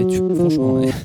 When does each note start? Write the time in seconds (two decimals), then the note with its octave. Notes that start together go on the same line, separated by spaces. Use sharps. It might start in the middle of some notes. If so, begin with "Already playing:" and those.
Already playing: F#3
0.29 F#3
0.34 D#3
0.39 F3
0.49 D#3
0.59 C3